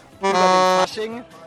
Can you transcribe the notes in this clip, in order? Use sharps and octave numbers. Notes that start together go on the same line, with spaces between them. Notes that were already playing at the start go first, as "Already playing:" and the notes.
G3
F#3